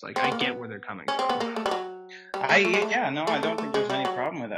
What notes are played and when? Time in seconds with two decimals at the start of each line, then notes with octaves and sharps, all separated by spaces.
0.16 C4
0.24 B3
0.32 A#3
0.41 B3
1.08 C#4
1.19 C4
1.29 B3
1.40 A#3
1.56 A3
1.66 G3
1.71 F#3
2.34 G3
2.49 A3
2.65 A3
2.74 G#3
2.82 A3
3.27 A3
3.43 A3
3.58 A3
3.74 G#3
3.90 G3
4.05 F#3